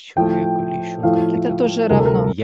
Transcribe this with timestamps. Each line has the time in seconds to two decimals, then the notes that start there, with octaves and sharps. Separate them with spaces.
0.17 A2 F3 A3 G5
1.03 A2 F3 A3 F5
1.90 D2 C3 G3 A#4
1.98 A4
2.06 A#4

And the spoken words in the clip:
человеку или еще Это какие-то вот тоже равно.